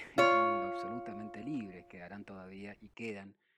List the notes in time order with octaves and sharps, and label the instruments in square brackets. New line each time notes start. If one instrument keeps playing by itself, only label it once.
[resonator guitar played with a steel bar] F4 C#5